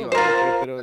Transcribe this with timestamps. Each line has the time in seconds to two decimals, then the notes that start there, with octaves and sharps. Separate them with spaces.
0.12 C5
0.15 A#4
0.18 F4